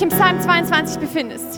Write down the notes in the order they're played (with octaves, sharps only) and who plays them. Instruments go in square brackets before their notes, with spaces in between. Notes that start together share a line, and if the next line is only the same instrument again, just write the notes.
[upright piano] D3 G3 A#3 [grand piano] F#3